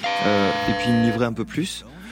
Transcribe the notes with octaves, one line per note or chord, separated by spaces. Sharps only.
B4 F5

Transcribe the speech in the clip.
euh, et puis me livrer un peu plus.